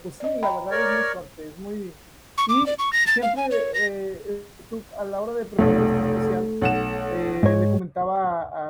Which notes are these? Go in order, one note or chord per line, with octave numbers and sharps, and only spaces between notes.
D5 D#5
G5 A#5 B5
A#4 C#5 D5
C#6
D6
D5
C#6
A#6
A6
F5
G#5
C#5
A#6
F1 B1 A3
B1 F#5 E7
G#2 C#5